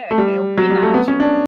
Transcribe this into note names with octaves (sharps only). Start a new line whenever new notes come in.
A3
G3
F#3
G3
A3
B3
C#4
D4